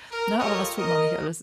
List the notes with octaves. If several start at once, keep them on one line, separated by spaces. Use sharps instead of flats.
A#4
F4 G4 A4 A#4 C#5 D#5
A#4 D#5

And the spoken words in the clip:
Ne, aber was tut man nicht alles?